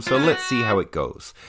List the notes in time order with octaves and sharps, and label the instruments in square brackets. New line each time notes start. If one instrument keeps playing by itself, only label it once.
[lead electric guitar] F4
C#4
B3
F#4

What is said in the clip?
So let's see how it goes.